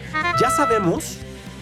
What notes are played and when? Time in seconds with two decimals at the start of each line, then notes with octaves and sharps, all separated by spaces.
0.14 D#4
0.24 F4
0.33 E5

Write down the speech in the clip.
ya sabemos.